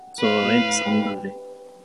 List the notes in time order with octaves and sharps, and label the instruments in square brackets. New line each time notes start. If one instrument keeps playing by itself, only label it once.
[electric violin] B4 F5